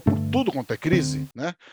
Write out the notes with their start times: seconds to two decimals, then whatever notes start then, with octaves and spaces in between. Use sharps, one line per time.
0.06 G2 D3 A3 D4
0.92 D2 D3 C4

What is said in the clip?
por tudo quanto é crise. Né?